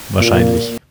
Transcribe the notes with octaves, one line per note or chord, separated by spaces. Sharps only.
A#2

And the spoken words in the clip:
Wahrscheinlich.